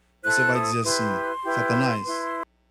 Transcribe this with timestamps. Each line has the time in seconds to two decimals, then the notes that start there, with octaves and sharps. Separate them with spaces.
0.23 E4 A4 C5 F#6
0.53 D#6
0.83 E4 G4 B4 C6
1.44 E4 G4 B4
2.04 E4 B4